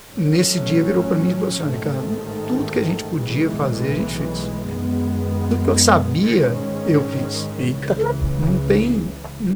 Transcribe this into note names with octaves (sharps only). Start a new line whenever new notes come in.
A1 A2 F#3 C#4
A1 G#2 D#3 A3
B1 A2 E3 G#3
F#2 D#3 G#3 B3
G#2 D#3 G#3 C#4
C#2 C#3 E3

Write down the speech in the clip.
nesse dia, virou para mim e falou assim: Ricardo, tudo que a gente podia fazer, a gente fez. Tudo que eu sabia, eu fiz. Eita. Não tem, não